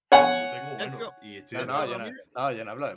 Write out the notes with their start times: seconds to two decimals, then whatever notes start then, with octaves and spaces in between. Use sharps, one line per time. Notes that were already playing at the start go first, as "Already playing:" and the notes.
0.12 C#5 F#5 G#5